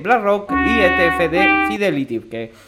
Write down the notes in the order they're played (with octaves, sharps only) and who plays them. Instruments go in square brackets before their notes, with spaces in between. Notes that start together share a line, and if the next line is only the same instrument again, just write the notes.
[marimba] D2 C#4 [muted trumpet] F#4
[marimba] D#4 [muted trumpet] G4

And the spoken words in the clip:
BlackRock y ETF de Fidelity, que